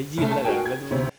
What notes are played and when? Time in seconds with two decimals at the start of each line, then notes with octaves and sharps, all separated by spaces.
0.18 C2 A3
0.31 A5
0.45 F#4 G#4 A#4 G5
0.65 G#6
0.90 D2 C3